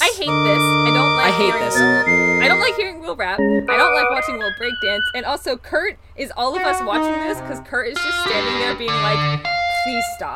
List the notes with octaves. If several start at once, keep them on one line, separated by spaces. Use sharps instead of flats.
D3 A#4 D#5 D6
B2 A6
F2 C7
G#3 C#4 A#5
B4 F#5 D6 D#6
D#5 C6
G#6
F#6
F#4
D#4
C3
F4
G4 B4
D3
F5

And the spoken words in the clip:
I hate this. I don't like I hate hearing this. Will. I don't like hearing Will rap. I don't like watching Will breakdance. And also, Kurt is all of us watching this because Kurt is just standing there being like, please stop.